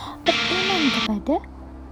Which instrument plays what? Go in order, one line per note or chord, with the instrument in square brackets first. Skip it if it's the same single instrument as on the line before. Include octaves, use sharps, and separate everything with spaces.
[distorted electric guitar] A3 A#3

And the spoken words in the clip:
Beriman kepada